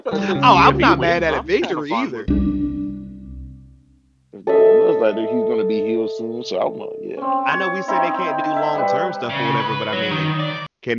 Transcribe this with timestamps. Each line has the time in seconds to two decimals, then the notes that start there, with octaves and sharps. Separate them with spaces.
0.13 G3
0.35 C#3
0.56 C#2
2.28 C2 D4
4.47 A4 D#5 E5
7.17 C4 C#4
7.48 C#5
7.88 C4 D#4 E4
8.14 G5
8.56 E5
8.75 G3 B4
9.29 C#3
9.60 B4
9.93 F#3
10.11 D#3
10.40 D5